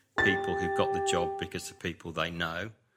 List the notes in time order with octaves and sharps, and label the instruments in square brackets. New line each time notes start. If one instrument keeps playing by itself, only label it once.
[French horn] G4 [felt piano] A6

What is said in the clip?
people who've got the job because of people they know.